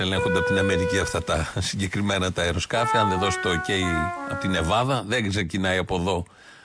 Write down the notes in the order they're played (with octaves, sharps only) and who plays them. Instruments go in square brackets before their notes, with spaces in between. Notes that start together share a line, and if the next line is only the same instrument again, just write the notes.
[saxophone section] B4
[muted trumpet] A4
F#4
F4
C#4